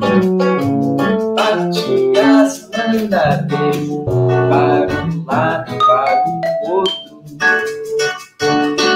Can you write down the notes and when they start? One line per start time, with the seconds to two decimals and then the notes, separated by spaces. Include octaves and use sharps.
0.11 F#3
0.57 C#3
1.06 A3
1.53 F3
1.87 C3
2.22 C#4
3.25 D3 F3 G3
4.07 F#2 B2
4.88 F#1 D4
5.03 E3
5.80 D#6
6.07 F#5
6.43 E5
6.86 G7
7.42 G#6